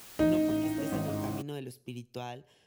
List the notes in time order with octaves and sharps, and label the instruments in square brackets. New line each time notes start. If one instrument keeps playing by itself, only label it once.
[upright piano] A1 [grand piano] D#4
[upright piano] A1
A1
A2
C#4
G#1
G#2